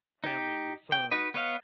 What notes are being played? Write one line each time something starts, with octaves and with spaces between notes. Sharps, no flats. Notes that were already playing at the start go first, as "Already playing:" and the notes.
D#4 G4
G5
D#4 F#4 B4 D#5
B3 B4 C#5 D#5 F5